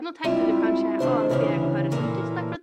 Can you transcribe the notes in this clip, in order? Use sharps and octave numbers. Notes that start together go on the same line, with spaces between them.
G3 G#3 C4 D4 E4 F4
D#3 G#3 C4 D4 E4 C5
D2 C#3 E3 C#4 D4
A#2 E3 A#3 A4